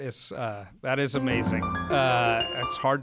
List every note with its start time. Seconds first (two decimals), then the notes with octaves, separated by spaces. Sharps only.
1.14 C4
1.30 G#1
1.46 F2
1.62 D6
1.75 G#6
1.90 F4
2.10 C5
2.26 F4
2.40 F7
2.63 D6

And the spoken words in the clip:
is uh, that is amazing. Uh, it's hard